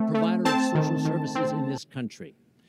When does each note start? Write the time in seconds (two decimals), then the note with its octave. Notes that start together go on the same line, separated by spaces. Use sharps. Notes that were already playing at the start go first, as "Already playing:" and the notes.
Already playing: A3 C4
0.14 A3
0.45 C4 A5
0.75 D#3
1.05 D#3
1.35 C4